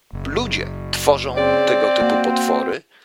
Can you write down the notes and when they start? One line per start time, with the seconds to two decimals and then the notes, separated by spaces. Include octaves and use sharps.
0.13 F#1
1.37 C#3 C4 D5
2.01 A#3 F#4